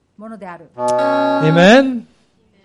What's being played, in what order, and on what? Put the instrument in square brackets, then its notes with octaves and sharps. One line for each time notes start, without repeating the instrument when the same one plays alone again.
[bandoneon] B2
[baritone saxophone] C#4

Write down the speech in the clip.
ものである Amen?